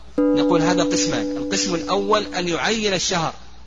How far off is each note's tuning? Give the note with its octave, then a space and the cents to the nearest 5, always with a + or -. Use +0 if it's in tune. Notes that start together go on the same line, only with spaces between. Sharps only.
D4 +0 B4 +0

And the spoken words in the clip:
نقول هذا قسمان. القسم الأول أن يعين الشهر.